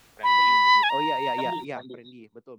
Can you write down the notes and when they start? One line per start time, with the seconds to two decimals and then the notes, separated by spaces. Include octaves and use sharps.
0.23 B5
0.83 G#5
0.90 A#5